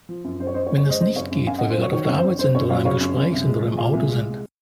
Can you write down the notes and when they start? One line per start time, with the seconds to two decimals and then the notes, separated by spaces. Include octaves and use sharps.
0.09 F3
0.24 F#2
0.40 F#2 C5
0.47 C#5
0.54 F#2 C5 D#5
0.67 C#5
0.70 F#2
0.78 C#5
0.85 G#3 C5 D#5
1.01 C#3 C5 D#5
1.16 F#2 C#5 F5
1.31 F#2
1.47 F#2 F5 G#5
1.58 D#5 F#5
1.63 F#2
1.70 C5
1.78 F#3 C#5
1.93 D#3 C#5
2.05 C#5
2.09 F#2
2.16 C5
2.24 F#2 C#5
2.39 F#2 C5
2.55 F#2 C#5
2.70 F#3 C#5 F5
2.85 C#3 C#5 F5
3.01 F#2
3.16 F#2
3.32 C2
3.48 G#3
3.62 F3
3.77 A#2 F5 G#5
3.93 C2
4.09 G#3